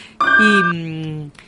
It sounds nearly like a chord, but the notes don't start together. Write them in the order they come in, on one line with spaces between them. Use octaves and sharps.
D6 F#6 G6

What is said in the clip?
y,